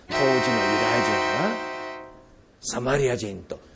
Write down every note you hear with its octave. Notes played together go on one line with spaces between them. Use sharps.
D#4 F#4 C5 E5 G5